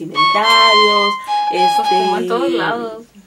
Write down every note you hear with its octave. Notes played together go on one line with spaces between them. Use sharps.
C#6
C6
G#5
G#5
G#5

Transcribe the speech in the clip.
inventarios, este... Pues como en todos lados.